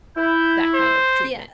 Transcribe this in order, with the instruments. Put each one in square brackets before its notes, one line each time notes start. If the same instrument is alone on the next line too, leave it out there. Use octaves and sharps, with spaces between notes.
[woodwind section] E4 [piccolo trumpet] G6
[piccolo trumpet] C5